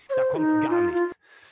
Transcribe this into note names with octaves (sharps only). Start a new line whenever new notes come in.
C#5
C5
D#4
F4
F4